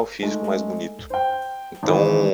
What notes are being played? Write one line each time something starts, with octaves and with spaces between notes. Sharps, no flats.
G#3 A3 D#4
C5 G5
G#1 E3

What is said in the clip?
o físico mais bonito. Então